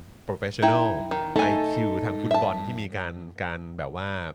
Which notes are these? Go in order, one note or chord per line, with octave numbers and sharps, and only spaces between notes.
D#4 E4 G5
D#3
A3 D#4 A4 G#5
E5 A5